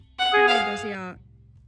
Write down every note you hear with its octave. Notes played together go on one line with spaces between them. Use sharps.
F#5
G#4
F5